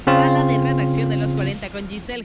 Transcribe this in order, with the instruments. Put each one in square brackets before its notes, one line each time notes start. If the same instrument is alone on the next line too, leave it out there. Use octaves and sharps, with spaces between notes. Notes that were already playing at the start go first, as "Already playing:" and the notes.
[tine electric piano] C#3 C4 F4